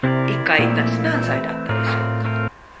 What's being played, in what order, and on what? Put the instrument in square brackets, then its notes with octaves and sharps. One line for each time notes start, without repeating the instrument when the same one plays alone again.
[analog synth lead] C3 [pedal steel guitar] C4 E4 A#4 D5
[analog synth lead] A#2 [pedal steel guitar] F3 A3 C4 E4 G4
[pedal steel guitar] E3 A3 C4 E4
[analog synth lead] A2 [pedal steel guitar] A3 C4 F4 A#4 D5
[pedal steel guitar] A3 C4 F4 A#4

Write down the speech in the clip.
一回言ったんです。何歳だったでしょうか。